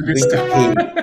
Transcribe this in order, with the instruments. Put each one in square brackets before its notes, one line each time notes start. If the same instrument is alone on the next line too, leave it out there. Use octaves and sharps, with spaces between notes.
[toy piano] B4
[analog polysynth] F#4
[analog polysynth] E4 [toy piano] F#5
[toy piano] B5